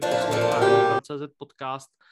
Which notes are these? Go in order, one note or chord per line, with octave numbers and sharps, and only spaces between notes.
A#2 F3 D4
E4
F4
A#2 F3 A4
F4
A#4
A#2 G3 G4